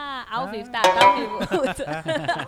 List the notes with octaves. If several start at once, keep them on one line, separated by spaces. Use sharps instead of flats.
F#3
G3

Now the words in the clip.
ao vivo. Tá, tá ao vivo. Hudson.